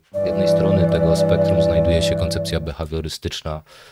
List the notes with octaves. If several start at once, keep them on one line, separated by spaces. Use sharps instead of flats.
G2 E3 D5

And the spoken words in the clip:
Z jednej strony tego spektrum znajduje się koncepcja behawiorystyczna,